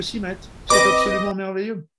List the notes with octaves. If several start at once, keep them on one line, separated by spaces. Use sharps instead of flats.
C4 B4 D#5 D6 A#6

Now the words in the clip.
s'y mettre. C'est absolument merveilleux.